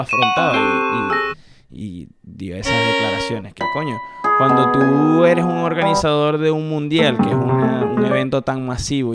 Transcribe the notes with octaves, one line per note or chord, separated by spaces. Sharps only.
C#6 D#7 E7
F#5
C4 F#6
C4 G4 A4
G#4 E6 A#6
C#4 A#4
B5
G#4
B2
G#5
G3
A3
G2
C3
C3
A3
G#4
G#3
D5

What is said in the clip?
afrontaba y, y, y dio esas declaraciones. Que coño, cuando tú eres un organizador de un mundial, que es una- un evento tan masivo